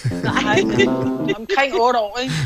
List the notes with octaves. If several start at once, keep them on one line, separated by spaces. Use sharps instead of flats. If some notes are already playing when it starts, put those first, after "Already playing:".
F2
G1
C2
A2
B2
C3
C3
D#2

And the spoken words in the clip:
Nej, omkring 8 år, ikke?